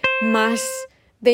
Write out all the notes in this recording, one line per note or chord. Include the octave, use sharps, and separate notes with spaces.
C5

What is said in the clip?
más de